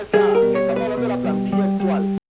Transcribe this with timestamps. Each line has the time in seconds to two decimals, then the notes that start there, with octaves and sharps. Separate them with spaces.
0.14 G3 G#4
0.35 A#4
0.42 B2
0.55 C#5
0.69 B2
0.76 B4
0.97 B2
1.24 G3
1.52 G3
1.80 G3